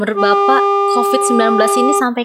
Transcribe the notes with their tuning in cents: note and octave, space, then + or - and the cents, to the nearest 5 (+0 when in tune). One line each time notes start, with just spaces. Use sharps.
G4 +35